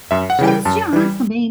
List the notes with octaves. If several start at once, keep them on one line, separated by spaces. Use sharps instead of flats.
F#2 E5
F#5
C#3 E3 G3
G5
F#2 A5
E3 G3